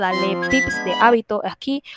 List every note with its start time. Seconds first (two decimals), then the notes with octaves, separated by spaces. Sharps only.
0.11 F3 C4 F4 C6
0.42 G#6
0.50 B6
0.68 G#3 B3 D4 G#6
0.88 B5